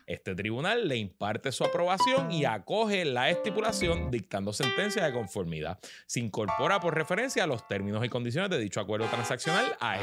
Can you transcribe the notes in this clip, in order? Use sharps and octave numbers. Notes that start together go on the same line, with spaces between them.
C5
B5
E3
D4 C5
C4
G3 D5
E1 C#2 F3 G#3 C#7
D#2
G4
E5 F5 A5 C#6 D6
B3 F4 G4 G#4
G4